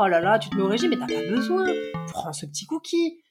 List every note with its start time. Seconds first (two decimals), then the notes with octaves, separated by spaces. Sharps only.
0.23 D3
0.52 F3 C4
0.80 B3
1.09 E4 A4 D5
1.37 A3
1.65 D4 A4 C5
1.94 E3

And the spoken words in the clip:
Oh là là, tu te mets au régime, mais t'as pas besoin. Prends ce petit cookie.